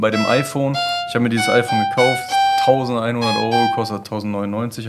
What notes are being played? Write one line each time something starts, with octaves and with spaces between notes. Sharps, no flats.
E5
F5
F#5
G5
F#5
G5
G#5
G5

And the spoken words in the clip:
bei dem iPhone. Ich habe mir dieses iPhone gekauft, 1100 Euro gekostet, 1099